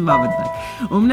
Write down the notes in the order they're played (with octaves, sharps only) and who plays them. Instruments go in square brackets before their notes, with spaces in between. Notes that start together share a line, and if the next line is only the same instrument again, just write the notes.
[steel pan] E5 B5